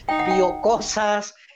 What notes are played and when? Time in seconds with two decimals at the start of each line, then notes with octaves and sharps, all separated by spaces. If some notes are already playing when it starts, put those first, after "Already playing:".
0.09 D#4 G5
0.19 F#5
0.31 G5